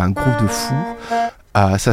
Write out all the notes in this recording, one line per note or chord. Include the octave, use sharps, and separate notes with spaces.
D4
A#3
A#3